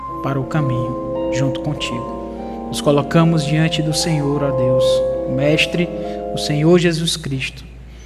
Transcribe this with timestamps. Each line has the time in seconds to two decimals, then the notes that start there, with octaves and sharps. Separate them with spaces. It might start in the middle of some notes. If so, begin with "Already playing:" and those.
Already playing: C#4 C6
0.08 E3
0.23 A#2
0.39 F3
0.53 E3 C6
0.69 G#2
0.84 C4
1.00 C4
1.15 E3 A#5
1.30 C#4
1.46 F3
1.61 C#4
1.75 G2 C6
1.91 A#3 A#5
2.07 A#2
2.22 A#2
2.37 G#2 G5
2.52 A#3
2.68 G3
2.83 G#2
2.98 A#3 F5
3.14 C3
3.29 G3
3.44 G3
3.59 C3
3.75 C3
3.90 E3 G5
4.00 G#5
4.05 E3
4.10 A#5
4.21 F3 C5
4.35 F3
4.51 F3
4.66 C3
4.81 G2 C#5
4.97 C4
5.13 E3
5.27 C3
5.42 C#4 E5
5.58 C#4
5.73 G#2
5.88 G#2
6.04 G#2 F5
6.20 G#2
6.34 G#2